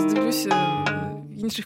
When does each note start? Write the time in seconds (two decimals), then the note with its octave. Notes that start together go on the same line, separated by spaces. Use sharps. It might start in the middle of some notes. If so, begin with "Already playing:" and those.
Already playing: D#3 E4
0.16 C4
0.50 D3 G#4
0.86 G#3